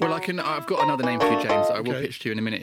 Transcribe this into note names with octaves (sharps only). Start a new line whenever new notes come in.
F#3
E4
C5 A#5
E3
A3 A#3 D4 F#4
F4 A4 D#5